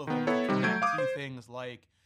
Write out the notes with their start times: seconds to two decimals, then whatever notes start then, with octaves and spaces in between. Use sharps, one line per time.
0.07 D#3 B3
0.27 B3 E4 A4 C#5
0.48 C3 D#3 G3
0.63 F#3 A3 G6 G#6 D7
0.82 F5 D6 D#6
0.98 C5